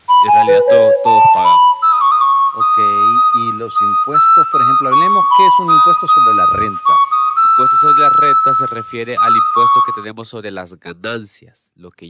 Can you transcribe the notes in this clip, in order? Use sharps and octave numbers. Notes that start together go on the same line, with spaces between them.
B5
G#5
B4
C#5
A5
B5
E6
D#6
C#6
D#6
C#6
D#6
D#6
E6
D#6
C#6
B5
D#6
D#6
C#6
D#6
E6
D#6
E6
D#6
C#6